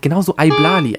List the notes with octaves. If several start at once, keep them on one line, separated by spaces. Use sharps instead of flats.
G#4 D6